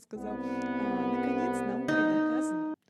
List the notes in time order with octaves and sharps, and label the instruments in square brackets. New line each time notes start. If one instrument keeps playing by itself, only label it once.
[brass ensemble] C2 B3
[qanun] D#4